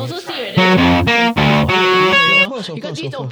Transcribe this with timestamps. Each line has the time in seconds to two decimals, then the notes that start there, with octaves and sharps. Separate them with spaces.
0.58 F#3
0.77 F2
1.07 A#3
1.37 D2
1.69 F#3
2.13 C#5